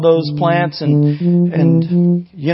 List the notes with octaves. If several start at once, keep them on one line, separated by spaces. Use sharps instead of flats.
D3
D3
F3
E3
F3